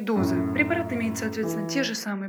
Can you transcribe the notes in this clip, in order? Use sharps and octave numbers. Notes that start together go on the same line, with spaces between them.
F#2 A2
E3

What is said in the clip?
дозы. Препарат имеет, соответственно, те же самые